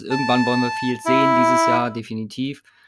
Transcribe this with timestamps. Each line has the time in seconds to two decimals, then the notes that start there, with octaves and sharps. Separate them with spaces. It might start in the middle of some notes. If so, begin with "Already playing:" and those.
0.11 A5
1.06 E4